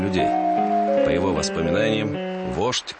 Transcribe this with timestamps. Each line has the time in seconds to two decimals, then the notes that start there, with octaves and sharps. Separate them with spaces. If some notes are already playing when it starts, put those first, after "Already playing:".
Already playing: F#3 D4
0.18 D#4 F5
0.32 F#5
0.43 F5
0.56 G#3 F#5
0.70 F5
0.88 C#5
0.97 C#4 C5
1.36 G3
1.65 C5
1.75 D3 C#5
2.14 F#3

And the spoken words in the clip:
людей. По его воспоминаниям, вождь